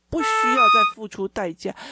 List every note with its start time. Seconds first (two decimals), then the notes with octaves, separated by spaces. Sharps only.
0.19 A4
0.56 D#6